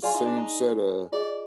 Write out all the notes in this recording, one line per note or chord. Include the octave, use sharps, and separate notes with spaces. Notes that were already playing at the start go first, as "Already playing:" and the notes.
F4 G#4 D5 G#5 C6
D#4
D4
D#4
F4 G#4 D5 D#5